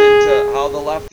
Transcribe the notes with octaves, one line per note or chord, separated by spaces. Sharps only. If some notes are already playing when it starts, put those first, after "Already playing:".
Already playing: G#4